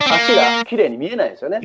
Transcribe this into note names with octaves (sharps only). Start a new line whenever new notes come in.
D4
C4
A#3